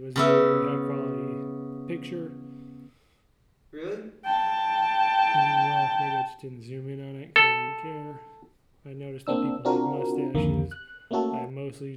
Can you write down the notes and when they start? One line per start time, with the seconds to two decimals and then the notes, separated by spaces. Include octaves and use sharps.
0.16 C#3 B3 E5
4.25 G5 A5
7.36 A4
9.27 A#3 C4 D4 E6
9.65 C4 D4 F4 F#4 A#4
10.34 C2 F2 D3 D#3 A#3
10.71 F#6
11.11 A3 A#3 C#4 F#4 A4